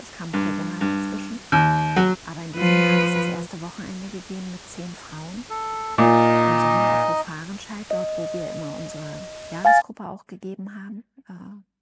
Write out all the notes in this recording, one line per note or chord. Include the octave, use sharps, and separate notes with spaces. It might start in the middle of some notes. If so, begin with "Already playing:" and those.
G2
G2
D#2
F#3
F3 B4
A4
A#2 D#4 D#5
D#5
F5 G#5 A6